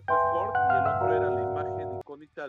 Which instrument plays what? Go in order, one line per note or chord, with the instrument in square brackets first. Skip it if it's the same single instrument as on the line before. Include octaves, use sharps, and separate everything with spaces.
[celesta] B4 E5 G#5 C6 [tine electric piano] G5 G6
[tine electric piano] F#5 F#6
F5 F6
E5 E6
[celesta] F#4 A#4 D5 F5 A#5